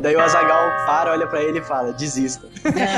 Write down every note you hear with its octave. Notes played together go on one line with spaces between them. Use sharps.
G4 C#5 D#5